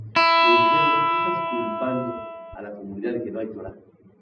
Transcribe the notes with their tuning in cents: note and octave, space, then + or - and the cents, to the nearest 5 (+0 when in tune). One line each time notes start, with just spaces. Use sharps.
E4 +15